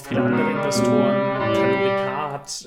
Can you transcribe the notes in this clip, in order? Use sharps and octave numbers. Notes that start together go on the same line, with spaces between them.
C#3
B2 D3 G#3 C#4
D#3
G3
B2 G#3 C#4
G#3
A2 G3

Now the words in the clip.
viele andere Investoren. Pernod Ricard hat